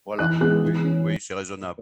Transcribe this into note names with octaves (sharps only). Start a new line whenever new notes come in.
E3 F#6
G#3 B3 F#6
E3
C#4